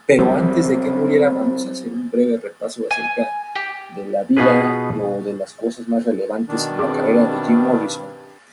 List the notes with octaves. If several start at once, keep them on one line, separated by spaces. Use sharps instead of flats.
F#3 G3 C4
G#5
G4
B2 B3 D#4 F4 G#4 B4
B2 D#3 D4
G2 C4 G#4 D6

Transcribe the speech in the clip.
Pero antes de que muriera vamos a hacer un breve repaso acerca la vida o de las cosas más relevantes en la carrera de Jim Morrison